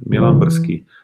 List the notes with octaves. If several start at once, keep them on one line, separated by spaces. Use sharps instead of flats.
C3
F3
C#3
E3